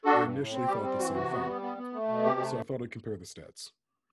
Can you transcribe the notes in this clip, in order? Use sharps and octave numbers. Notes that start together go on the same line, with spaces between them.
D4 F#4 A4
G2
A2
C4
G3 G4
C4
E3 F#4
C3 F#4
B3
G3
B3
B3
A3
B2
C3 G4
A3